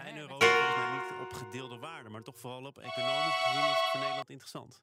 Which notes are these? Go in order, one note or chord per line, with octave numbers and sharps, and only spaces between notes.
F4 F#4 A#4
E5 F#5 C#6